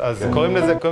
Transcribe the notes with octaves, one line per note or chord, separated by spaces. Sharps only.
B1 B2 B3
E4